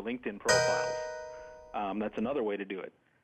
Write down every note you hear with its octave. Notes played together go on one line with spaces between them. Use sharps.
A#4 B4 D#5 F#5 G5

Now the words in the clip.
LinkedIn profiles. Um, that's another way to do it.